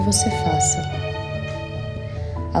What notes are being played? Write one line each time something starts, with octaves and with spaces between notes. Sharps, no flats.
F#5
D#5
D#5